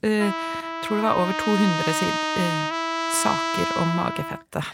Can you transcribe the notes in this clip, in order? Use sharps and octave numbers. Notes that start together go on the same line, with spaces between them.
E4
E4
D#4
E4